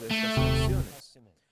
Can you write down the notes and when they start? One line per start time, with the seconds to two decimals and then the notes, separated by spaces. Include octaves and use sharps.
0.11 A3
0.37 D#1 C3